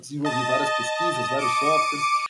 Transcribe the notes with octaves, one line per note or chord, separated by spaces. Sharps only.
D#5 A5
D6 C#7 D#7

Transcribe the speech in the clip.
desenvolvi várias pesquisas, vários softwares.